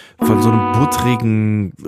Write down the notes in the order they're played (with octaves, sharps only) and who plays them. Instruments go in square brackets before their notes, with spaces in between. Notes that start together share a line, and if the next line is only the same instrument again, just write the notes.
[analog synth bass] A#3 [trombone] B3 [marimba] D#4 F#4